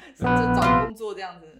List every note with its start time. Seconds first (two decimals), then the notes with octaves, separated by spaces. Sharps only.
0.22 A#1 B3 B4
0.62 C3 F4